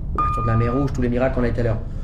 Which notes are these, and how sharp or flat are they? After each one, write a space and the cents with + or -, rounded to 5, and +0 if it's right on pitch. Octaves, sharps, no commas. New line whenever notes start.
D#6 -40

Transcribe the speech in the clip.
L'ouverture de la mer rouge, tous les miracles qu'on a été à l'heure.